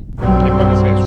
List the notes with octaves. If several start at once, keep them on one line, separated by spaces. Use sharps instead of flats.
B1 G2 F#3 G3 C4